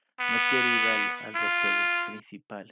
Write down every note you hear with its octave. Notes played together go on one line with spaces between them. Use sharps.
B3
F4